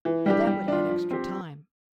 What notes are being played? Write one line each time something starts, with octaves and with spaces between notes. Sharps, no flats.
E3
G3 D4 G4
G3
D4 F4
F3
C4 G4